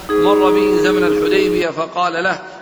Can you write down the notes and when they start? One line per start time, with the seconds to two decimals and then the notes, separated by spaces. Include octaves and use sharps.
0.09 D#4 G#4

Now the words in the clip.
مر به زمن الحديبية فقال له